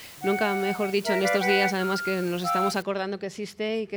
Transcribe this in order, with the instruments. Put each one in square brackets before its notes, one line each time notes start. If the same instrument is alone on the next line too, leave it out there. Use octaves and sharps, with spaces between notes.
[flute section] F#5
A#4 E5 A#5 F6
B4 D5 F5
B4 F#5 G5
F6
F5 G5 E6